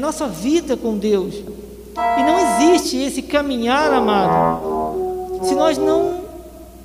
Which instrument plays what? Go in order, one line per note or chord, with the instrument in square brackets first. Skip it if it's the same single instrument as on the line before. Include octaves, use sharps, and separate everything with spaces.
[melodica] A#3 E4 E5
[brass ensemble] C2
E2
D#2
F#4
F#3
C3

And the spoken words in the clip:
nossa vida com Deus. E não existe esse caminhar, amado, se nós não